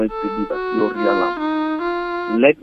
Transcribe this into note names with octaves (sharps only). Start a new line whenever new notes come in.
A4
F#4
F4
D#4
F4